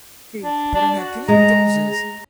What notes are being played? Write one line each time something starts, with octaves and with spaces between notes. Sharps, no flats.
D4
D4
F#4
G#3 A#5